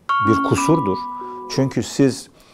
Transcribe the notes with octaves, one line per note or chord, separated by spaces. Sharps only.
C#6 F6
C#4
B3 B5 D6
B3
F#4
A4